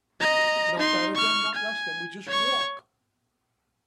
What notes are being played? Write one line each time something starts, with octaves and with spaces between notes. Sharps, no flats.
D#5 A#5
D#4 C6
C#6 F6
G#5
C#5 C#6